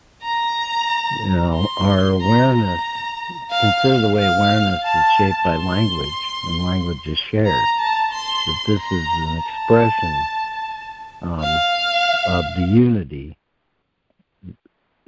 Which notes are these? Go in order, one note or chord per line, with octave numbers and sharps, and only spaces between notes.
A#5
C6
A#5
A#5
F5
F5
A5
C6
A#5
A5
C6
A#5
A5
F5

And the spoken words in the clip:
you know, our awareness, consider the way awareness is shaped by language and language is shared, that this is an expression um, of the unity